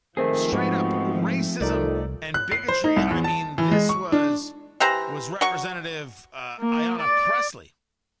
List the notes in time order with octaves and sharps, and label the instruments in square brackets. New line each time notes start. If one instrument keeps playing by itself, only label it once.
[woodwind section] G#2 C3 D#3 [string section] F3 [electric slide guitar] A3 C4 G#4
[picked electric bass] G#2 [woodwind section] B3 D#4 F#4
[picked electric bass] C2 [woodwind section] F2 D#3 D#4 [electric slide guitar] A3 D5
[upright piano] F#6
C7
C5
D#4
C2
E2
A5
E3
G#3
C#6
D4
[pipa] E3 G4 C5 A#5
F#3 C#6
[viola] A#3
D5